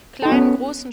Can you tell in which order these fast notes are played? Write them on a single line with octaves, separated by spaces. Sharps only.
A4 D#4 F#4 B3 C#4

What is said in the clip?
kleinen, großen